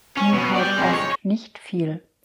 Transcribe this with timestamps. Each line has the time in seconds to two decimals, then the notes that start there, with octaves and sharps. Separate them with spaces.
0.17 C#4
0.34 B2
0.55 D5 G5
0.78 F2 G#3
0.93 C#5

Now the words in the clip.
ging halt oft nicht viel.